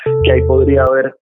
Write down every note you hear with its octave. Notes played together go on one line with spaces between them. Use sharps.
C3 A4
E2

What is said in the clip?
que ahí podría haber